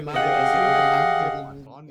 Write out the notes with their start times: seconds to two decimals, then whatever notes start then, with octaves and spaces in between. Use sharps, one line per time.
0.15 G4 G#4 D#5 F5 F#5